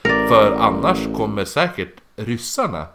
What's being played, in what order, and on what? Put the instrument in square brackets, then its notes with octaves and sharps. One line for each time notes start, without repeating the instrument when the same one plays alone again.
[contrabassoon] A1 [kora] A#4 D5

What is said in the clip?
För annars kommer säkert ryssarna